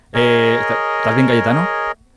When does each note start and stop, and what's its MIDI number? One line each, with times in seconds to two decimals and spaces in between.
0.14 1.92 68
0.14 1.92 70
0.14 1.92 73
0.14 1.92 75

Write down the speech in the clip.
Eh, ¿está- ¿Estás bien, Cayetano?